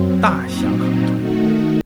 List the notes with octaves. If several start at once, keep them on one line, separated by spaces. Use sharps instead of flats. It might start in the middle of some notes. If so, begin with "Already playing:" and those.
Already playing: F#2 F#3 C4
A#2 F#3 C4 D#4
D#3 A3 D#4 F#4